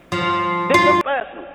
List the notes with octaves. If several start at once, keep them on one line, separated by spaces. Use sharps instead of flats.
F3
F4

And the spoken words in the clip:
Different person.